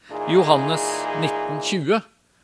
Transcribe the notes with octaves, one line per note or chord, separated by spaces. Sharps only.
A#2 E3 D#4 G#4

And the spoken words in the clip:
i Johannes 1920